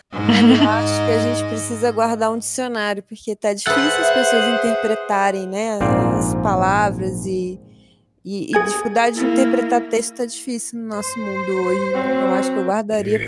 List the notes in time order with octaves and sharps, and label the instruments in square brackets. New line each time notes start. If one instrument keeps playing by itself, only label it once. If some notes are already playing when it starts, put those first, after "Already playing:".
[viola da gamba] G#2 D#5
[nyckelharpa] G#4 C5 [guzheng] A4 B4 [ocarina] E5 [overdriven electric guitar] F#5
[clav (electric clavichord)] A#1 G#2 C4 F4 D5
[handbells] G#4 G#5 G#6
[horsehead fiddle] A#3 E4
[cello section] C5
[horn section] F#3 C4